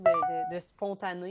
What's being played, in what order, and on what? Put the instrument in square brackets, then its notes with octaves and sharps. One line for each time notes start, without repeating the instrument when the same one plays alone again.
[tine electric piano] E5
D6
F#5